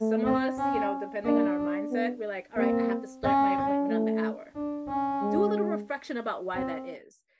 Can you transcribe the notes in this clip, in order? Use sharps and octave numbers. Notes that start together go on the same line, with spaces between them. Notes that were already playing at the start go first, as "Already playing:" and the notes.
Already playing: A3
C4
C#4
A#3 D4
B3
A#3 C4
C#4
A3
D4
C#4
G#3
C4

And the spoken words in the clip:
Some of us, you know, depending on our mindset, we're like, all right, I have to start my appointment on the hour. Do a little reflection about why that is.